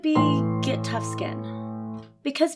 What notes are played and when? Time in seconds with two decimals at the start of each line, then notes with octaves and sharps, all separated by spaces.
0.15 A2 E3 C6